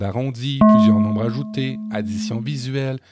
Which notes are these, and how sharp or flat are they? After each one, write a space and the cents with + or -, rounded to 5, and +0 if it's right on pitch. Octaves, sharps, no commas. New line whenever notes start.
A3 -40